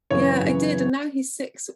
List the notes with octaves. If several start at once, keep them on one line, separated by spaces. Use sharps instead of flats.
F#2 C#3 E3 C#5
F#2 C#3 E3